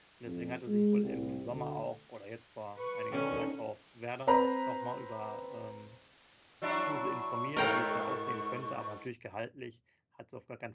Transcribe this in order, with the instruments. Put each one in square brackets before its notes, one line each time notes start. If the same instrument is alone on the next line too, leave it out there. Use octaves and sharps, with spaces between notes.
[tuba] F2
G#3
C2
D2
[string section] B4 C#6
[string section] B2 D3 D#3 [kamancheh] C#4
[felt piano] C4 B4 C5 A#5 B5
[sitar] F#3 D4 E4 [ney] C#6
[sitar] G#2 B2 [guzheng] A#4 G5 A#5